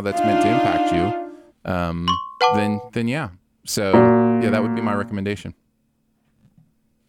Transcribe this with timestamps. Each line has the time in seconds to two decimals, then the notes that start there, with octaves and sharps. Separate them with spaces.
0.12 D4 D#4 F4 F5
2.08 C6 C#6
2.41 B4 F#5 A5 D6
3.93 A#2 F#4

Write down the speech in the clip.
that's meant to impact you, um, then then yeah. So yeah, that would be my recommendation.